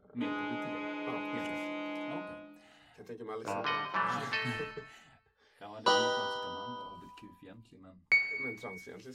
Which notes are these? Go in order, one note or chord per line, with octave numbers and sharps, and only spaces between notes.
E3 F3 G#3 D4
G#1 G2
D3 G3 D#5 F#5
F#2 E3 F#3 G3 A3
A3 A4 D#5
D#4 G4 B4 B5 G7
C#7